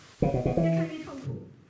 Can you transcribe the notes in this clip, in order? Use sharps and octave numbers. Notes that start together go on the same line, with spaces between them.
C#3
B2
B2
E3